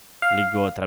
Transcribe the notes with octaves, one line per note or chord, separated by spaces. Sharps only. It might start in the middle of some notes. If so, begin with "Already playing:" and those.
F5